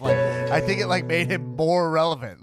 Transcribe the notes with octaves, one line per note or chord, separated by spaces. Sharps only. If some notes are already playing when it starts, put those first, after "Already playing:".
B2 A4 B4 C#5